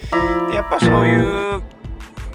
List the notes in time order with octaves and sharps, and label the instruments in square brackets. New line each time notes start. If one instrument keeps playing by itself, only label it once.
[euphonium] F3 [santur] E4 D5 A#5
[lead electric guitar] A#2 [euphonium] E3 [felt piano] F3 A#3 A6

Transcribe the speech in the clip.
でやっぱそういう